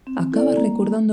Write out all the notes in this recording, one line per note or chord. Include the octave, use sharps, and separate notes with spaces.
C4
E4 A4 D5
A#3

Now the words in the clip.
acabas recordando